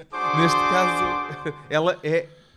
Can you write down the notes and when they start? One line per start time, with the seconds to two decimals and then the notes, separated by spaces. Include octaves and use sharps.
0.13 D4 F#4 G#4 C5 C6 D6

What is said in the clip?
Neste caso, ela é